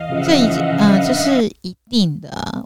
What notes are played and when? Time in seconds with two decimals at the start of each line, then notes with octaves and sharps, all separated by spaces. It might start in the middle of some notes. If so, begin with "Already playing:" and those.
Already playing: E2 D#5 F5
0.09 C#3 F3 E5 F#5
0.40 E2 D#5 F5
0.71 C#3 F3
1.01 G2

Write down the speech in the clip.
这一嗯、呃，这是一定的。